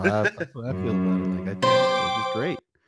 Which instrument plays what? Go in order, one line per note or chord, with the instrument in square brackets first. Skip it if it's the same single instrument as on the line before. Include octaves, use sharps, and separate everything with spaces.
[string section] F#2
[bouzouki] C5 [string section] G5 D6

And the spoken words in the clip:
I, that's what I feel about it. Like I, they're just great.